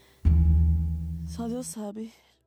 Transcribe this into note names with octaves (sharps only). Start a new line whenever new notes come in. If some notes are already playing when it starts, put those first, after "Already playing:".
D#2 E3